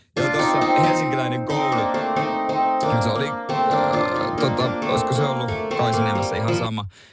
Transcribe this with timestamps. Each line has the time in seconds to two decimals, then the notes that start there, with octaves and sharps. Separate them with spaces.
0.17 D4 F4
0.39 C4 D#4
0.61 C4 D#4
0.83 C4 D#4
1.50 C4 D#4
1.72 A#3 D4
1.94 A3 C4
2.16 C4 D#4
2.49 C4 D#4
2.83 A#3 D4
3.15 A#3
3.49 A3 C4
3.71 A#3 D4
3.93 D4 F4
4.15 C4 D#4
4.38 A#3 D4
4.60 A#3 D4
4.82 A3 C4
5.15 A#3
5.48 A3
5.71 A3 C4
5.93 A#3
6.15 G3
6.48 F3